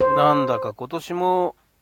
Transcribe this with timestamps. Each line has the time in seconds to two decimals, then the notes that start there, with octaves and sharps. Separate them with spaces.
0.01 C5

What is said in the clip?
なんだか今年も